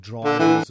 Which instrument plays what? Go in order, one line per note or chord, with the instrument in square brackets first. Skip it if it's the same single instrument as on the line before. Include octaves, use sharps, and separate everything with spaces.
[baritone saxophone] D3
E3